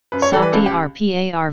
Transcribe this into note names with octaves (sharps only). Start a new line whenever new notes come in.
F#2 B4
C#5
E3 G3 A4
B4
C#2 A4
G4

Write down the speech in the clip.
sokti rpar